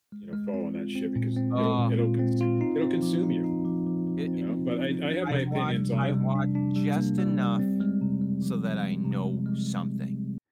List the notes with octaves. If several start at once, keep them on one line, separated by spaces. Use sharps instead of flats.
G#3
G#3
C4
F4
C4
A#2
C4
G#3
A#2
F4
C4
F4
D#4
C4
F3
D#4
D#4
F3
F3
F3
C4
C4
D#4
F3
D4
C3
G3
G3
C3
G3
D4
D4
G3
A#3
G3
G3
C4
G#3
C3
G#3
F3
F3
G#3
C3
G#3
G#3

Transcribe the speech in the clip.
you know following that shit because it'll it'll, consume, it'll consume you. It, You know, but I, I have my I opinions watched, on I it. and- watched just enough so that I know something.